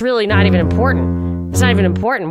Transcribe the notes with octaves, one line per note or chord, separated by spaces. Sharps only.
F#2
F2
F#2